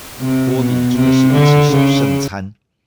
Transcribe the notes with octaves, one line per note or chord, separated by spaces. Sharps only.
C3
B2
C3
D3
C#3